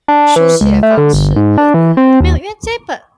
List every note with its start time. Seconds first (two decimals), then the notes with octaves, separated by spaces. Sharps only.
0.08 D4
0.36 E3
0.61 C#2
0.83 A3
0.97 D3
1.13 G1
1.36 G#2
1.58 D4
1.74 E3
1.97 C4
2.21 D#2